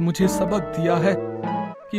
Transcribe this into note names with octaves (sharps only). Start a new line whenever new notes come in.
G#1 G3 A3 D4 D#4
D#3 E5
A2 F4 A#4 B4
F3 G#3 G#5 B5